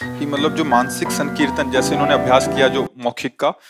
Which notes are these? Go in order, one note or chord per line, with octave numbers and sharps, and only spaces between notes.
B2 A#6
F#3 A#3 A#6
B2 G6
F#3 A#3 B5
E2 A#5
C#3 E3 G3 G5
F#5
E5
E2 D5
E5
C#3 E3 G3
G5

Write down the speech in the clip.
कि मतलब जो मानसिक संकीर्तन जैसे इन्होंने अभ्यास किया जो मौखिक का